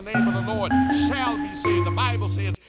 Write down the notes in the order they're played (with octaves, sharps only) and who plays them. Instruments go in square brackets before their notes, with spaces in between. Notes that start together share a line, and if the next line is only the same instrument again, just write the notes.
[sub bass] C3 [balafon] A#3
[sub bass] A#2
G2
[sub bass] F2 [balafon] C4
[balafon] D4
D4
[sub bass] G2 [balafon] F4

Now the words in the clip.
name of the Lord shall be saved. The Bible says,